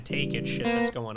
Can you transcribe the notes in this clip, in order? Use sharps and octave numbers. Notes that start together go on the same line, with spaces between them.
C#3 E3 G3
A#3 B3 A#4 B4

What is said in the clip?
take it shit that's going